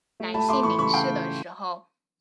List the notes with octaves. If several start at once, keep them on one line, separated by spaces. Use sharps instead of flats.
A3
A3 A5 B5
A3 C6 D6
E3 B5 C#6
C#3 B5 C#6
C#3 F5 G5